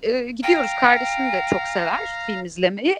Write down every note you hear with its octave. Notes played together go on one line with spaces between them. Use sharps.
F5 G5 A#5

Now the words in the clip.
e, gidiyoruz. Kardeşim de çok sever film izlemeyi.